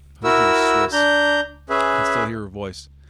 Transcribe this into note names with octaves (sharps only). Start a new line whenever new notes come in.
E4 F#4 A#4 E6
D4 A#5 G6
C#4 G#4 B4 E5